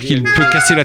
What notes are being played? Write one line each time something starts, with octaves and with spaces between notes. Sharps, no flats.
G#4
F5
F#5